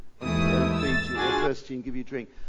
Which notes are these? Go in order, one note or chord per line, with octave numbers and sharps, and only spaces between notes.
D#2 G#2 E3 A3 E4 D#6
E6 A6
D4 F4 F#4 G#4 G#5 A6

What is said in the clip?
and, and feed you, or thirsty and give you drink?